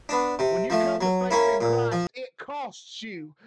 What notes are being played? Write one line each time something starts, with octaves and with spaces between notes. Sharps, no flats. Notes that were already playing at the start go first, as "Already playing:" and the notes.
B3 D4
C3
F3 A3
F#3
A#3 C#4 E4
A#2
F3